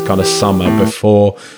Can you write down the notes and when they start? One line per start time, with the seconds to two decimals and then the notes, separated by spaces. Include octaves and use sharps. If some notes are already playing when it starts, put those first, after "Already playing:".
Already playing: E3 G4
0.21 G4
0.65 A2